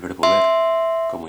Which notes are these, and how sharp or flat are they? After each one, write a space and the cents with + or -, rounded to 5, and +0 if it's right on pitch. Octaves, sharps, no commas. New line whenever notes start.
E5 +0 C6 +0